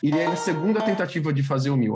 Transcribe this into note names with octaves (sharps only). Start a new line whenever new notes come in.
D#3
A#4
A3